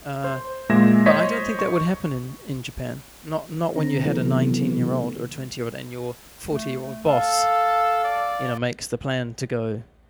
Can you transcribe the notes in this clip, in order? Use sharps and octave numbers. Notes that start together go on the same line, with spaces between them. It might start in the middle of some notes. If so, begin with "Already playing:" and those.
C5
A#2 G#3 E5 G#6 A#6 E7
C5 C#5 D#5 G#6 B6
C#6
D3 C4 A#5
C3 D#3 E3 F#3 A3 B3
A3
A4 F5
D5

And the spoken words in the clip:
Uh, but I don't think that would happen in, in Japan. Not not when you had a 19 year old or 20 year old and your 40 year old boss, you know, makes the plan to go